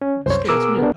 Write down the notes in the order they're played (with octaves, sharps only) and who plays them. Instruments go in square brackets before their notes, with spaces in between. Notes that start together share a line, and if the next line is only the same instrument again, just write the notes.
[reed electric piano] C#4
[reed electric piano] C2 F#2 C#5 [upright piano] C5
[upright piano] B2 G#4 A#4 [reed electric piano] D6 E6
[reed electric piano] B3 D4